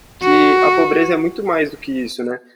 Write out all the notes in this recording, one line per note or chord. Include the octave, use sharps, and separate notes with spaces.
F#4